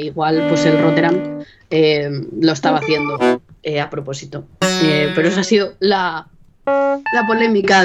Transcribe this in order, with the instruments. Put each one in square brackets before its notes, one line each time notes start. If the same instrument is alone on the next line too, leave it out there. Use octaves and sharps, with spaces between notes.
[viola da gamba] D#3 B3 D4
[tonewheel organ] C4 D4
A4 D6
[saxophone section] B2 [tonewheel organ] E4
[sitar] F#3
[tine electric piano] C#4
A5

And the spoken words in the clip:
igual pues el Rotterdam eh, lo estaba haciendo eh, a propósito. Eh, pero esa ha sido la, la polémica